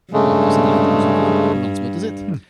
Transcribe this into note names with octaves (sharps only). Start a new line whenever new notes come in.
G2 C#3 G#3 A3